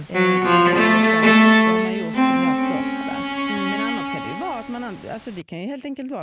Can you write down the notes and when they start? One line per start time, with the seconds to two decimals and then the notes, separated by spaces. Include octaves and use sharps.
0.15 F#3
0.45 F3
0.76 A3
1.22 A3
2.14 C4
2.60 C#4